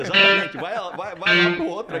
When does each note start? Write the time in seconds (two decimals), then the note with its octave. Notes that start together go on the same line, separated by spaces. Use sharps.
0.14 G3
1.27 F3